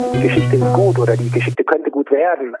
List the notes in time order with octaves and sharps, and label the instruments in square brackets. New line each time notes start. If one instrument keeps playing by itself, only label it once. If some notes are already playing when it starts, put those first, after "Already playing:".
Already playing: [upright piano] B3
[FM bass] C3
B2
[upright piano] B3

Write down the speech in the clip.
Die Geschichte ist gut oder die Geschichte könnte gut werden.